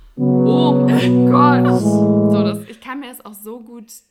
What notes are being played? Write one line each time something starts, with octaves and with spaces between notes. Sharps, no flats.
C#3 F#3 B3
B2 F#3 B3
A2 E3 G#3